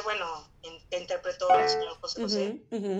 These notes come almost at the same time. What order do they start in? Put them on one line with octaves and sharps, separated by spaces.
F#5 A4 E5